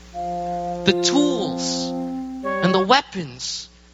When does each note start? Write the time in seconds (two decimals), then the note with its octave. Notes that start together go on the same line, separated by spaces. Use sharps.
0.14 F3 F5
0.85 F4
1.40 C4
2.44 G3 C#5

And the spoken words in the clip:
the tools and the weapons